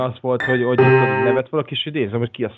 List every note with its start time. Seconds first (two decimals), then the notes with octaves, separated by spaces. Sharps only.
0.40 A6
0.78 C3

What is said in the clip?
Az volt, hogy, hogy itt, ott így nevet valaki, és így nézem, hogy ki a